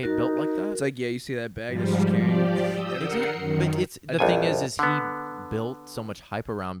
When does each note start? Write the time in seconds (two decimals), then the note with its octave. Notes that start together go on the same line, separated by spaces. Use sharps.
0.03 D#4 F#4 A#4
1.67 G#2 F3 G3
2.15 F3 G4 D5
2.70 D#6 E6 G6
3.00 A#4 F#5 C7 C#7
3.35 F#2 D#3
4.19 A#1 F2 G#5
4.79 D3 B3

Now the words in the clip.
it built like that. It's like, yeah, you see that bag that she's carrying everything Exact- in? But it's I the thing is, it. is he built so much hype around